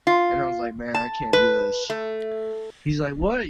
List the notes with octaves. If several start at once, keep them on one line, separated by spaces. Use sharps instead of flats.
F4
A5
B4
A3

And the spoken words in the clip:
and I was like, man, I can't do this. He's like, what?